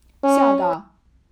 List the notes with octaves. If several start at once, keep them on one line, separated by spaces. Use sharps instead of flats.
C#4